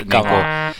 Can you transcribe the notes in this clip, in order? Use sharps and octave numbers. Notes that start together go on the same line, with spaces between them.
D#3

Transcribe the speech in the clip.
niinku, on.